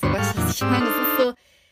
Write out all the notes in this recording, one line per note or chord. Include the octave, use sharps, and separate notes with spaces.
D2 G2 D3 B3 C5 C#6
G#2 G3 A4 F5 C#6
F2 A#2 E3 F#3 D4
G#2 C4 G4 D5 E6
D4 D#4 A4 C5 F6